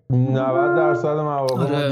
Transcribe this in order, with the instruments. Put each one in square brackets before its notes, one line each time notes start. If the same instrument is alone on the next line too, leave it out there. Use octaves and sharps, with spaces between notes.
[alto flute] C#4
A3
C#4
C4
F4